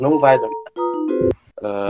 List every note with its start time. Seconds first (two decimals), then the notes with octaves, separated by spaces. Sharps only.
0.09 A4 A#5
0.76 F4 B4 A#5 D#6
0.94 D#4
1.08 C4 F4 F#4 G#4 B4 C5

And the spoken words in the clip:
não vai dominar. Ah,